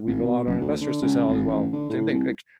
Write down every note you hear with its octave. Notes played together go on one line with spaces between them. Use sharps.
G#1
B2
F#1
D2
D3
C#2
G#1
A1
D3
A2
C2